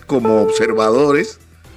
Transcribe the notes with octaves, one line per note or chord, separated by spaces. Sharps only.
A4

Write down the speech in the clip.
como observadores,